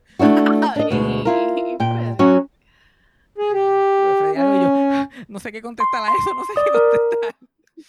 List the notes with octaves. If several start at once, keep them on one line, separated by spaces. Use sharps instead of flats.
A3 D4 E4 F#4
D4 D#5
D2 B2 G#3
E4 F4 A#4
A#2 G5
F#3 C#4 F#4
G#4
G4
C#4
C6
C6
D5 D#6
A#4